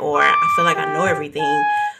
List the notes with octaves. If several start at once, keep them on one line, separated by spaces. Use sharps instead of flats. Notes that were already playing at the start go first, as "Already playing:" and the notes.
D6
G4
G#5